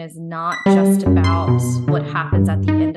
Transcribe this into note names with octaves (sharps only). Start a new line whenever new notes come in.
B6
G3
F#2
C6
B2
D3
G2
D#4